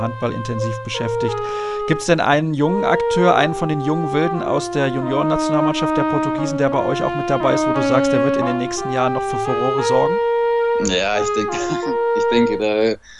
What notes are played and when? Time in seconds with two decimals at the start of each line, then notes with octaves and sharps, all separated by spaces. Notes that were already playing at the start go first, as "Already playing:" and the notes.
Already playing: C5
0.60 C5
0.94 A#4
1.28 G#4
2.64 A#4
3.32 G4
4.35 F4
5.02 D#4
5.70 D#4
6.38 C#4
6.73 F4
7.41 D#4
7.75 C#4
8.43 F4
8.77 G4
9.45 G#4
9.79 A#4
11.15 G#4
11.49 F4
11.83 A#4